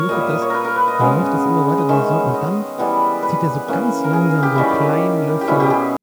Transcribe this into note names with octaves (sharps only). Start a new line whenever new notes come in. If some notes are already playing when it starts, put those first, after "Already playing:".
Already playing: A#4 C#5
A#2 G3 A#3 D#5
E5
D#5
C#5
A#4 B4
A#4
B4
D#5
C#3 G#3 B3
D#5
D#3 G#3 C#4 E5
D#5
E3 G3 B3
B4
E3 A#3 C#4
A#4
G#4
G4
D#3 G3 A#3 C#4 E4
G4
G4
B2 G3 C#4 E4
G4
G#4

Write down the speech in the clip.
nur für das. Und dann läuft das immer weiter, diese Zoom. Und dann zieht er so ganz langsam so einen kleinen Löffel